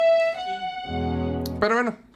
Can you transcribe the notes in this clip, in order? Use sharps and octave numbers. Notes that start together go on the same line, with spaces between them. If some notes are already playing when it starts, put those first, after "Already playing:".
Already playing: E5
F#5
E2 B2 G#3 C#4